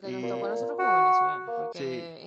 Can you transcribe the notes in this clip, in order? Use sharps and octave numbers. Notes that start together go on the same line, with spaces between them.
A#2
F#4
A#3